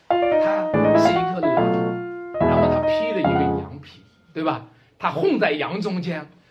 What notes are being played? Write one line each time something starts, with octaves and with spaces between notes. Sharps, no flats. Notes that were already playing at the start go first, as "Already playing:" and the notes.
F4 F5
D5
D#4 D#5
A2 E3 G#3 D4 D5
D#4 D#5
E4 E5
F4 F5
F#4 F#5
E4 E5
B2 F#3 A3 F4 F5
D#5
E2 B2 G#3 E4 E5
E5
D#4 D#5
D#4 D#5
F2 C#3 F3 G#3 F5
F#5